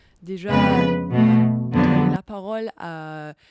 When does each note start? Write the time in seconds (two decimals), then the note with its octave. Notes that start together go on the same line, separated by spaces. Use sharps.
0.50 F2 C#3 G#3 B3 B4
1.12 B2 A3
1.73 F2 D3 F#3 B3